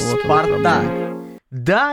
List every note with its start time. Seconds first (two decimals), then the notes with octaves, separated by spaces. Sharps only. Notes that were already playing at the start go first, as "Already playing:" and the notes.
Already playing: G#4
0.66 F3 A#3 C#4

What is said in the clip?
в вот Спартак. Да,